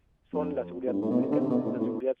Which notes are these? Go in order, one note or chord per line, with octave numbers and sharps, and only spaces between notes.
F2
A2
G2
A2
B2
C3
D3
C3
B2
A2
A2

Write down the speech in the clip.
son la seguridad pública, la seguridad